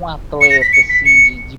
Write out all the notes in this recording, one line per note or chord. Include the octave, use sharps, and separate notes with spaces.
C#7
A#6
B6
C#7
B6
C#7